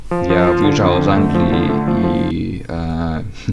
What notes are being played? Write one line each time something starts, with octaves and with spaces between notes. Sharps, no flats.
F3
F3
F4
D3
F2
D3
A3
F3
D3
A3
F3
F3